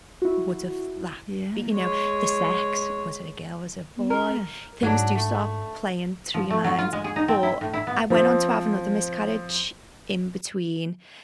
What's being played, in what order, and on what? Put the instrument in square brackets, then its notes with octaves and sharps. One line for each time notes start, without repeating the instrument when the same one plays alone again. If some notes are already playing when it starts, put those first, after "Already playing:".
[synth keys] E4 F#4
[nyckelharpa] G#3 C#5
[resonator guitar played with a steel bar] A#4
[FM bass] G#2 [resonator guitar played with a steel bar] F#3 D4
[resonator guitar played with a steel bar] A3
[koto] F3
A3
F#3
F4
G#3
G#4
D#4
C4
E4
A2
E4
B3
[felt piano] F3 C4